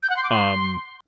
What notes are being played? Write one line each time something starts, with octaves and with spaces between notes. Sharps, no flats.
G6
F#5
C6
D6
C6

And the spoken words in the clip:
Um,